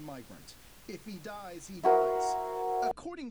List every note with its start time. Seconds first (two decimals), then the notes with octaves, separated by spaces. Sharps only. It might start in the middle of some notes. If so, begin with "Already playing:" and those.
1.83 E4 F#4 A#4 C5